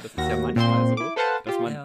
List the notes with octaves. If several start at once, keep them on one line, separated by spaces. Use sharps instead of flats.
D#2 F#4 A#6
A#2 C4 C5 C6
E4 D6
A4 B4 C5 F5 F#5 A5
F4 G4